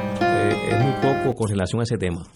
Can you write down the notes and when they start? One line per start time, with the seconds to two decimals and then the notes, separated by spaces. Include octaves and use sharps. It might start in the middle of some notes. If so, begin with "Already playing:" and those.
Already playing: G#2 G3
0.21 F4
0.51 G#4
0.71 F4
0.80 G#2 G3 G4
1.02 F4